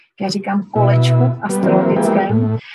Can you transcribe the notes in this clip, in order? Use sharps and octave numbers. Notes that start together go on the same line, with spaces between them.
B2 E4
G3 B3
E3 F#3 A#3 C4
F3 G#3 A#3 B3 E4 G4
A2